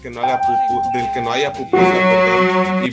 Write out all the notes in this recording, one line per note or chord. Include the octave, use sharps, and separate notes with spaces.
G5
F#3 F#4